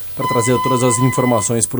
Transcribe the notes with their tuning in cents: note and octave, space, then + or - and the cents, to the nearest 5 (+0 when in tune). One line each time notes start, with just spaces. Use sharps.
B5 +40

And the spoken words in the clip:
para trazer todas as informações para